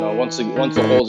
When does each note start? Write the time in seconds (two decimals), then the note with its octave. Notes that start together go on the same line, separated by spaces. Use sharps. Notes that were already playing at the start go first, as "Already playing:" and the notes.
Already playing: E3
0.56 D#3
0.76 A2